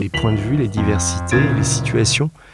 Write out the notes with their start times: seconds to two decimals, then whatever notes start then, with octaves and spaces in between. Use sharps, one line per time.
0.14 D1 B6 F7 F#7
0.77 F2
1.31 D1 A#2 C#3 G#6 A6 D7